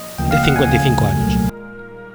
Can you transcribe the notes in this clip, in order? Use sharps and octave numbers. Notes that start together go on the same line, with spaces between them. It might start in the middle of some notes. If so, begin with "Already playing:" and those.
D2 C#3 F3 A#3 G5
F5
F#5
G#5
D2 C#3 F3
C2 A#2 F#3 A3